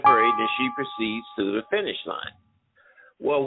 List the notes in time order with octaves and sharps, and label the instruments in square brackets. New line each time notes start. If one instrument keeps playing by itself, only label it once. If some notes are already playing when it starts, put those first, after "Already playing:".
[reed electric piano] G#5 D6